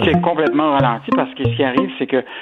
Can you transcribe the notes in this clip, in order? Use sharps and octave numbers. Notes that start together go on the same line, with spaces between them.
F3
F4
C#3
C4
A#2
C4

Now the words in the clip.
C'est complètement ralenti parce que ce qui arrive, c'est que